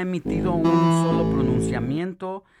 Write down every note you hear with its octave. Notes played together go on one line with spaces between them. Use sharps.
G#1
E3
A1